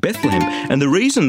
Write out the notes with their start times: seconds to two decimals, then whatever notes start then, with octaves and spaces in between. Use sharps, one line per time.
0.14 E4
0.23 D4
0.32 F#4
0.41 F4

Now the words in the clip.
Bethlehem. And the reason